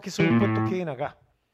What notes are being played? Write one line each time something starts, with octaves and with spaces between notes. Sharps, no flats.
E3
A#2
A2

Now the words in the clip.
que esos impuestos queden acá,